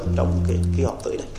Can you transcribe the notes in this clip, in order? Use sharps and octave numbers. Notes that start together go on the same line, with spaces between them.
F2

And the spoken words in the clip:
trong cái kỳ họp tới đây.